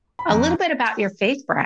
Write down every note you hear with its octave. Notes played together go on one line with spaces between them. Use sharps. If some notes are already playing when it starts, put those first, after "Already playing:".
B5
F2 A#5